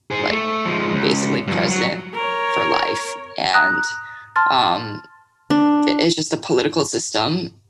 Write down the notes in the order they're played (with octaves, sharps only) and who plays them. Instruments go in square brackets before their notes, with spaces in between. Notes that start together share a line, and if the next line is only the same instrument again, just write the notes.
[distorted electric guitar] G#4 C5
A3
F3 G#3
C#2
G2 F3
F#3
[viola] A#4 C#5
[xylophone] A#5 D#6 F#6 A#6
A5 C6 F6 A6
[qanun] D4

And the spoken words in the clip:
like basically president for life. And um it's just the political system